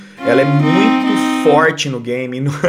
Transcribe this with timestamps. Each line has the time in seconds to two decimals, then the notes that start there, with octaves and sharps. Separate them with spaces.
0.20 C#4 F4
0.62 C4 D#4
1.04 C4 D#4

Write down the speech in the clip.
ela é muito forte no game,